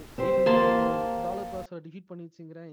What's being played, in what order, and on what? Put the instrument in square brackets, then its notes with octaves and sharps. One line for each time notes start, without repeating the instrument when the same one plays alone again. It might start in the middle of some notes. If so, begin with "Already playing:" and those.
[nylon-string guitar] C4 G4 C5
[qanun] A#3 A5 C6